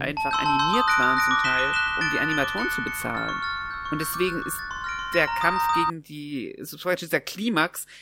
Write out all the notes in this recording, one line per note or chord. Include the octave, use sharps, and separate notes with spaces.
A5
C6 E6 G6
A5
C6 E6 G6
D#6
F#6 A#6 D7
D#6
F#6 A#6 D7
D6
F#6 B6 E7 G7
D6
F#6 B6 E7 G7
F#6
A6 D7 G7
F#6
A6 D7 G7
D6
F#6 A6 C#7
D6
F#6 A6 C#7
C#6
F6 A6
C#6
F6 A6
C#6
E6 G6
C#6
E6 G6
D6
F#6 A6
D6
F#6 A6
C6
F6 A#6 D7
C6
F6 A#6 D7
A#5
D#6 G6
A#5
D#6 G6